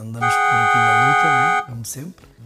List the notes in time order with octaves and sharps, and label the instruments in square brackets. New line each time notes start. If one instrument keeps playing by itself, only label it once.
[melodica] G#4 F#5 G5